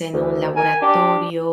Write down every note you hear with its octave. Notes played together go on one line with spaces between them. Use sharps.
D2
A#4 G#5
D4 G4